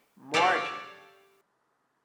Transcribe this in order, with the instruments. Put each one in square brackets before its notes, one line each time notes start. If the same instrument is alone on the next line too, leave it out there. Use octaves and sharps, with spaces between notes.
[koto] G4 A4 C#5 D5 F5